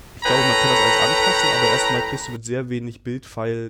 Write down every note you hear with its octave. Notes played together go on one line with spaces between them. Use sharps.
A2 A4 B4 C#5 G5 A#5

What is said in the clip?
ich glaube, man kann das alles anpassen, aber erstmal kriegst du mit sehr wenig Bildfile